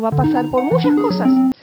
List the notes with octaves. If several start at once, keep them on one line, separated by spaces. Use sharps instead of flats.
D3
D#4
A#5
F#5
E3
D4
G#4
F#3
C4
C4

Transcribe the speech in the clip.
va a pasar por muchas cosas,